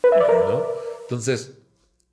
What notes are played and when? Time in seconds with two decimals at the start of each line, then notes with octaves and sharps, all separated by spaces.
0.04 B4
0.12 E5
0.20 D5
0.29 A#4